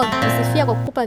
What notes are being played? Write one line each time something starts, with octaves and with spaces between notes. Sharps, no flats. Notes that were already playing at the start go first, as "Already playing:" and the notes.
A3
C4
A#2